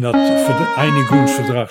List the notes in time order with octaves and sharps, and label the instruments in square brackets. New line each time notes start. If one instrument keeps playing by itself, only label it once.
[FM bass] C#4 [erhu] D#5
[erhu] A#4
C#5
[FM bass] C#4 [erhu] G#4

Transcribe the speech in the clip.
dat Einigungsverdrag